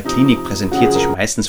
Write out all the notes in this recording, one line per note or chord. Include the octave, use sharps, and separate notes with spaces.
C3 F3 D#4
C#3 F3 F#4
G#4
A#4